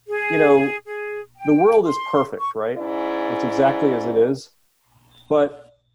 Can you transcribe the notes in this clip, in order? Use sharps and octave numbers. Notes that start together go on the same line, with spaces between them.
G#4
G#4
G5
C6
C#6
G#2 C#4 E4 D5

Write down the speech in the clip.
you know, the world is perfect, right? It's exactly as it is. But